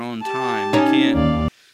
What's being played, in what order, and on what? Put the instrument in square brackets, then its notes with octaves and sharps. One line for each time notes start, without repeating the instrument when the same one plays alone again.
[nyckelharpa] G4 A5
[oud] C#4 D#4
[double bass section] D#2 [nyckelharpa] D5 F5